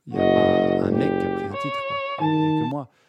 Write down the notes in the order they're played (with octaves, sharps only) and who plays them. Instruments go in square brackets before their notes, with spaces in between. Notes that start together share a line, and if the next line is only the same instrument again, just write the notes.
[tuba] F#1 [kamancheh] F#4 D#5
[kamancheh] G4
C#5
[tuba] D#3 [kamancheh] A5